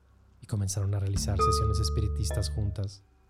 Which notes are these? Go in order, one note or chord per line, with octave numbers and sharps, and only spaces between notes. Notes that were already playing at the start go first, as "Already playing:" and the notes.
D2
A4 D#6
D#5